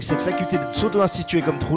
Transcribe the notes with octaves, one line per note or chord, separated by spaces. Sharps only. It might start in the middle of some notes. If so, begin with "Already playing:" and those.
D3 F3 B3 D4
D4 F4
D4 F4
D3 F3
C3 F3